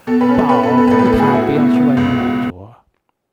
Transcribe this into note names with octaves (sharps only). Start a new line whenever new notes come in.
B2 A4
B4
C#4
A4
C#4 B4
A4
B2
A4
B4
A2 A4
B4
A4
A2
G#4
F#4
A3 E4
F#4
B2
B3
C#2
B2 F#4